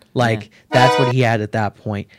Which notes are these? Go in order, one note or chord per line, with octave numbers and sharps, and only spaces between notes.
D#4 B4 F#5